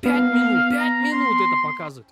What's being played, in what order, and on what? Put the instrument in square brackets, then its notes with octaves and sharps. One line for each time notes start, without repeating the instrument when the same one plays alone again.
[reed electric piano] B3 [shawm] F5
[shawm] A#5
C6